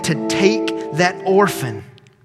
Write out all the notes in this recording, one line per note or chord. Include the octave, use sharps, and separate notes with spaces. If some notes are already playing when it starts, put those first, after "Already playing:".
Already playing: A2 D5 A5
E3 A3 E5
E3 E5
G3 D4
A#2
G3 C4
E3 F5
G3 C4